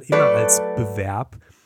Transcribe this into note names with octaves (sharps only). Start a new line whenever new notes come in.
F#3 A3 A4 B4 D5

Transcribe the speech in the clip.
immer als Bewerb,